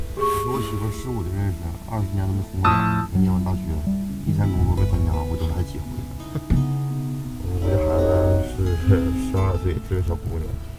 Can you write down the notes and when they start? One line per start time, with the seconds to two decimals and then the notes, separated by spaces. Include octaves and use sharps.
0.17 G4 G#4 C#6
2.64 A2 F3 A5 D#6 E6
3.15 F#3
3.87 G3
4.27 D#3
4.56 D#1
4.77 G1
6.50 C#3 B3
7.64 D#4 G4 C#5
8.81 C4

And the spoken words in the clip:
我和我媳妇十五的认识，二十年都没红过脸。她念完大学，一天工作没参加，我就来结婚了。我这孩子是十二岁，是个小姑娘，